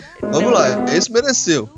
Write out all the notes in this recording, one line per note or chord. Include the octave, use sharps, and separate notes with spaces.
G#3 F4
G#3 F4
G#3 G4
G#4
B3 G4